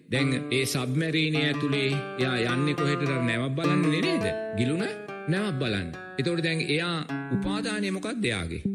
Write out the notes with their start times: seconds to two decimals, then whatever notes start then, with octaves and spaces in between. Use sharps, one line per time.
0.15 C#3
0.19 D3
1.35 C#3
1.54 D3
1.72 G#3
1.92 G3
2.20 F#3
2.49 F3
2.78 F3
3.06 E3
3.64 D3
3.83 D#3
4.03 E3
4.21 A3
4.80 G#3
5.08 G3
5.36 F#3
5.93 F#3
7.09 C#3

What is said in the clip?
දැන් ඒ සබ්මැරීනය ඇතුලේ එයා යන්නේ කොහෙටද නැවක් බලන්න නේද? ගිලුණ නැවක් බලන්න. එතකොට දැන් එයා උපාදානය මොකක්ද එයාගේ?